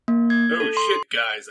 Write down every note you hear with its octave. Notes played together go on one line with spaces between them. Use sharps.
A#3
G#6
A4
C6